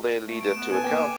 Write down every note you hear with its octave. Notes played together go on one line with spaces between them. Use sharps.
A3
D7 E7
B3
B3 A4 G#5
A#3 B4 G5
D6